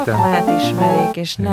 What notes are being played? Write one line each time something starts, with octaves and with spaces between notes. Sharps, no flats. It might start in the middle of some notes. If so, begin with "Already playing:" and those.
A#5
F#3 A5
A3 G5
D4 F5
A#2
F#3 A5
A3 G#5
G5